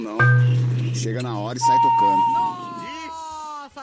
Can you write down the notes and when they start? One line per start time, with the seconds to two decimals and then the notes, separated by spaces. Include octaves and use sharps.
0.20 B2 G6
1.62 A#5